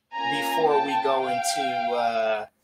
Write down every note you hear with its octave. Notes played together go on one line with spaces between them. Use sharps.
A#3 C#4 F4 G#5 A#5
G5 A5
F5 G5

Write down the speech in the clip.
before we go into uh,